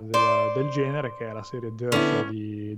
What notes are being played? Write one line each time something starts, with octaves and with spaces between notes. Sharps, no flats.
C5 D5
D3 B3 C#4 E4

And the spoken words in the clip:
del, del, genere che è la serie Dirt di,